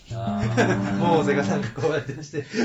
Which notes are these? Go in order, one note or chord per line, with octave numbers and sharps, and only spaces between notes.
A#2
G#3
A#2
D4
G3
G3
D4
G3